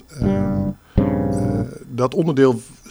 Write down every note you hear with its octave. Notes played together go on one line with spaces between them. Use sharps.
F#1 G2 G3
A#1 G2 C#3 C4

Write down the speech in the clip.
ehm, eh, dat onderdeel